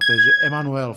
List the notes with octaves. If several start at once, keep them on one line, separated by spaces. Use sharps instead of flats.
G#6